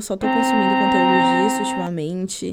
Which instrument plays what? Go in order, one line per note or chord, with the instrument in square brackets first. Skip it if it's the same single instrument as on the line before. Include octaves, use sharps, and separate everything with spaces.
[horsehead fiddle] C4 A#5